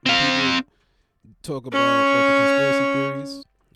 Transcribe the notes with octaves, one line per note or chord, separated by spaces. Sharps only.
C4 F5
C#4 C#5